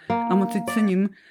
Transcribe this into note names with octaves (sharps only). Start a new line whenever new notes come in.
A#3
D5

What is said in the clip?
A moc si cením